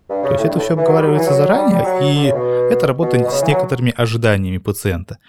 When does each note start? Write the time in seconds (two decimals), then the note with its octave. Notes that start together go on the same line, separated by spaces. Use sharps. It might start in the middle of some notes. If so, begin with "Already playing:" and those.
0.09 G2
0.23 C#3
0.38 A2
0.47 G2
0.57 A2
0.77 E3
0.87 F#3
0.96 G3
1.06 F#3
1.16 E3
1.26 F#3
1.50 F#3
1.55 G3
1.70 G3
1.85 F#3
2.14 D3
2.24 C#3
2.33 B2
3.02 B2
3.25 B2
3.32 C#3
3.42 E3
3.51 F#3